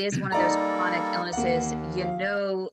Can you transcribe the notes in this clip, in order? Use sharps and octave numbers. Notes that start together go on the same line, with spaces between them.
G3 A#3 D#4 A4 D5 A#5
D#2 A#3 F#5
F5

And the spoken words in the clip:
is one of those chronic illnesses. You know